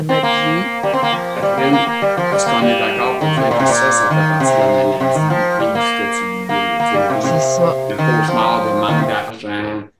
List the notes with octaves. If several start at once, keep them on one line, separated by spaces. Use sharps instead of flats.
C4
A#3
G3
C4
A#3
F3
G3
A#3
A#3
A#3
G3
F3
G3
A#3
G3
D#3
C3
A#2
C3
A#2
D#3
C3
C3
D#3
F3
G3
A#3
A#3
A#3
G3
C3
C3
D#3
F3
D#3
C3